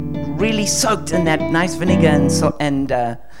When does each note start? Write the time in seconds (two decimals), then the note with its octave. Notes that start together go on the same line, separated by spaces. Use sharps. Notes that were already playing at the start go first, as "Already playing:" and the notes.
Already playing: E2 D3
0.14 D4
0.39 D4
1.13 E4
1.26 F#4
1.40 E4
1.87 G2 E3 B3 D4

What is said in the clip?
really soaked in that nice vinegar and, so, and, uh,